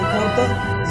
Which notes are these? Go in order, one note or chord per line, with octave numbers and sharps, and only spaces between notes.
E5
F5
D#5